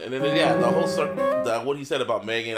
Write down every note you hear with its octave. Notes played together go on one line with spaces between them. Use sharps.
D#3 C#5
D#3
E3
F#3
G3
C4 C#5
D#5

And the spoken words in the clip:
And then yeah, the whole circle, the what he said about Megan.